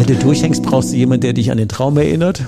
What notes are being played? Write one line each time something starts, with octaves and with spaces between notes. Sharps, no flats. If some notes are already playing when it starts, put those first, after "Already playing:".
Already playing: A#2 F#3 C#4 E4
B3 D#4
A#2 F#3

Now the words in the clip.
Wenn du durchhängst, brauchst du jemanden, der dich an den Traum erinnert.